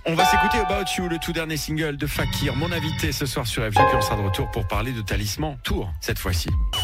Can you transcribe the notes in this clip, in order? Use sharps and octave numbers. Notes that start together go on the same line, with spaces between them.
F#5 G5 A5 D6
F#2 A2 C3 F#3 A5 A#5
C5 G#5